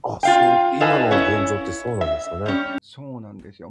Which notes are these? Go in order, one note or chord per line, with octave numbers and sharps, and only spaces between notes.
F4 F5 G5
D#4 E4 A4 B4 F5 G#5
C#4 E4 C#5
E5
G3 C#4